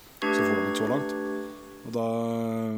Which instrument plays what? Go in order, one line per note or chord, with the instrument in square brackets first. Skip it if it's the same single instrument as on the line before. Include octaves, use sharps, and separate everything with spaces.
[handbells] A3 D4 G4 B4 C#6 G#6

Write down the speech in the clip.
så for de ikke så langt. Og da,